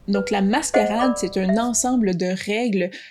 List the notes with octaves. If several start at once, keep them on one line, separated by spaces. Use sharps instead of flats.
B4
G#4 C5 D#5 F#5
A#4 D5 B5 D6
E5